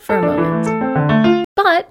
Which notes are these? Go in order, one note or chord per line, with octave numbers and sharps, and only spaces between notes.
A4
D4
E3
A3
A4
C4
D3
A3
F4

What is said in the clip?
for a moment. But